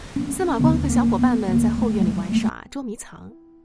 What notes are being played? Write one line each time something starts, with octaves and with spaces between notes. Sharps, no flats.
C#4
D#2 D3 B3
A#3
B3
D#2 D3 A#3
A3
G3
G#3
A3